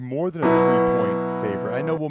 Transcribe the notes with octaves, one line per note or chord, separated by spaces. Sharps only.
B2 F#3 B3 E4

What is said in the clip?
more than a three point favor. I know we'll